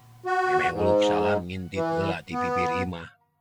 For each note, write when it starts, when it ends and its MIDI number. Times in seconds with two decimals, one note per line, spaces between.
0.26 0.70 66
0.71 1.37 44
1.75 2.10 52
2.33 2.83 59